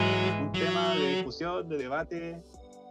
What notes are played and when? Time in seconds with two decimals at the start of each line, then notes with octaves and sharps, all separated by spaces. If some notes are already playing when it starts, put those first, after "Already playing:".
Already playing: G#2 E3 F#3 G#3
0.54 F#3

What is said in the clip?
un tema de discusión, de debate,